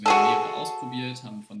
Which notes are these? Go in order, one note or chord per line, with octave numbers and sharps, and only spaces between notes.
F#4 G#4 A4